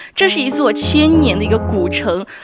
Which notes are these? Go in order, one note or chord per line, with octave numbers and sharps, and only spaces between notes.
G#3
D4 G#4 D5
F2 G#3
E2 D4 G#4 D5
F2 G#3
D4 G#4 D5